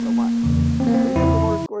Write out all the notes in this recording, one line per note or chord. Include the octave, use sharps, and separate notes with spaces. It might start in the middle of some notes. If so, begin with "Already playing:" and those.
Already playing: A#3
E2 C#3 E3
C4
A#3
C4
E2 C#3 F3 E4